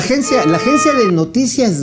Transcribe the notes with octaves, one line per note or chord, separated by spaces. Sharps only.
A4 D#5
D#5